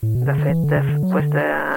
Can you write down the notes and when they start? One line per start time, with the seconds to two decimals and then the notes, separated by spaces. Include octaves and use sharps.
0.03 A2
0.15 B2
0.26 C#3
0.38 D3
0.49 E3
0.64 D3
0.76 C#3
0.89 D3
1.03 F#3
1.20 D3